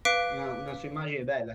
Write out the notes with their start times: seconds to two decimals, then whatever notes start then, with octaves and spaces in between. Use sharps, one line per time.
0.05 B4 F5 D6 F#6 B6 D7